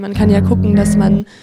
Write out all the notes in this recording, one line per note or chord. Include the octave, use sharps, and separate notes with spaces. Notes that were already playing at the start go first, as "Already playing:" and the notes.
G1 F#2
A1 G#3